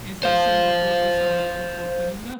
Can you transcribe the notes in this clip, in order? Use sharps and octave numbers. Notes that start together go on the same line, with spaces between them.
C5 F5